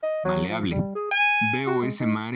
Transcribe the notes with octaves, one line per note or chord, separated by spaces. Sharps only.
D#5
F#3
F3
G3
G#4
G#5
F#4
G#3
D#4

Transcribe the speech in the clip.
maleable, Veo ese mar